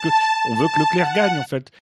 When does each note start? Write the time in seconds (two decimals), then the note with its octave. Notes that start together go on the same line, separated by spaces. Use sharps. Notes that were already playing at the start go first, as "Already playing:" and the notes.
Already playing: A5
0.55 A5
0.96 F#5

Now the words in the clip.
que on veut que Leclerc gagne en fait.